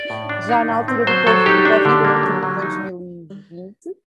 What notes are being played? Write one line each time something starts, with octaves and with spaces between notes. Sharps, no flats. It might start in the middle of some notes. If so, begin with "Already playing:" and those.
Already playing: D5
A2
D4
D#4
A2
C4
F#3 C5
F#3 A4
D#4 G4
D4
D3
A#3
F#3
F#3
D#4